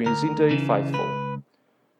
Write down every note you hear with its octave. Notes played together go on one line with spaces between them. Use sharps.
D2 A#4
C#3 E3
C#2 B4